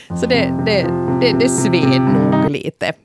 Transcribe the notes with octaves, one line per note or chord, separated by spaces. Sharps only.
F2
C3
C3
F3
C3
C3
C3
C3
G2
D#4